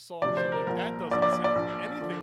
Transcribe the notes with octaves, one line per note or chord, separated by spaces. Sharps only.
D2 C3 F3 D5
C5
A#4
C2 A#2 F3 A#4
A#1 A#2 F3 D5
D5
D5
D5
A#1 A#2 F3
D3 F3